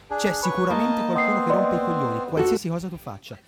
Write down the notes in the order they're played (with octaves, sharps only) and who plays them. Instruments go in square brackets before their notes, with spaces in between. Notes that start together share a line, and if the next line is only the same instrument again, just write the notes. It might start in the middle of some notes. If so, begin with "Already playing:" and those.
[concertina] D4 G#4
B4 C#5 C#6
[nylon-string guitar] A#3 [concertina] D#4 D#5 A5
[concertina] B3 C4 C5 [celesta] D#5 D#6 C7
[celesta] D5 D#5 C6
[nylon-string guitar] F#4 A4